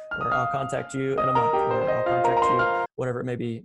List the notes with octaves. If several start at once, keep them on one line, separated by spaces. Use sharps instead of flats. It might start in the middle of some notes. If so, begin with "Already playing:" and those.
Already playing: D#5
F6
D#6
F5 F6
D#5 D#6
A#4 A#5
G4 G5
C5
C5
D#5
F4 F5
A#4 A#5
A#5
C5 C6
F5 F6